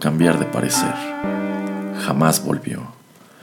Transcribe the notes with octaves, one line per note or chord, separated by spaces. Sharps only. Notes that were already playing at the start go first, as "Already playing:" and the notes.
D4 E4 A5
C4 A5 F6
G3 D#4 B4 D#5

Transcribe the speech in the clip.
cambiar de parecer. Jamás volvió.